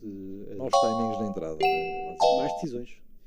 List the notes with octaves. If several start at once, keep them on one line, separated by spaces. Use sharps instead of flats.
C#5 F5 G5 C#6
G4 F#5 E7
B4 D#5 F5 G5 A5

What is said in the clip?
De, eh, Maus timings da entrada, né? mais decisões.